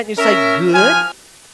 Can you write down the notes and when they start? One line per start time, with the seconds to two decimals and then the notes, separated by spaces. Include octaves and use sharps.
0.17 C#4 A#4 E5
0.73 F3 G#5 F6